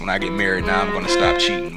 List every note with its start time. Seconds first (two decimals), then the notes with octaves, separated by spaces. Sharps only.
0.19 E3
0.60 G#3
1.05 F4 C5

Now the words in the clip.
When I get married, now I'm gonna stop cheating.